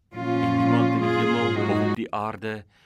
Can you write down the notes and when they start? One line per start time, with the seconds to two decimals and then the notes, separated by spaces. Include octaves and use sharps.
0.14 A#2 F3 C#4 F4
1.01 F4 G#4
1.31 G#2 F#3
1.59 D#4 F#4